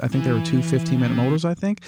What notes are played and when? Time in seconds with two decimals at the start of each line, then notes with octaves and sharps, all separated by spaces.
0.12 E3
0.94 C3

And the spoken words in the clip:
I think there were two 15 minute motos, I think.